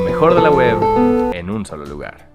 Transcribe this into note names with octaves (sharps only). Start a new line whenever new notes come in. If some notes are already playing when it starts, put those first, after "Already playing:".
Already playing: B4
F3
B4
F3 A4
G#2
A4
B3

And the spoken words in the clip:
mejor de la web en un solo lugar.